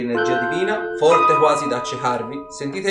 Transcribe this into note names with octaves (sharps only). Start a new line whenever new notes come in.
F4 A4 F#6 G6
A4 D#5 B5 D#6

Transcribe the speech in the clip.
energia divina, forte quasi da accecarvi, sentite